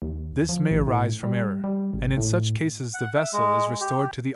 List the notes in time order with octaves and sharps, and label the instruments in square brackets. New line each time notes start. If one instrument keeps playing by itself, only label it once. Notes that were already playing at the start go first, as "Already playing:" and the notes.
[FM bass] D#2
F3
A1
A2
G3
G3
G#1
A2
[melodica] F#5
E5
G#3
G4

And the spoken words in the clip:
This may arise from error, and in such cases the vessel is restored to the